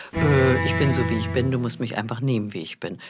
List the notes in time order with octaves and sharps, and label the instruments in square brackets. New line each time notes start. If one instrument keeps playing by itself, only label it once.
[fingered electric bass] F#2 A#2 [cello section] E3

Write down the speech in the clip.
Äh, ich bin so, wie ich bin. Du musst mich einfach nehmen, wie ich bin.